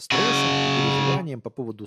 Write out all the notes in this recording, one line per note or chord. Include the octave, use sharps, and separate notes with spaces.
C#3 F#4